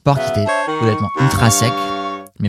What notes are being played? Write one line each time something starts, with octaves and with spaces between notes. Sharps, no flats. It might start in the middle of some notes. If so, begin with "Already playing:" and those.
C#3 F#3 B3 E5
D4 C5 C#5
D#3 C#6
D#2
G2 C#5 F5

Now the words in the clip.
porc qui était honnêtement ultra sec, mais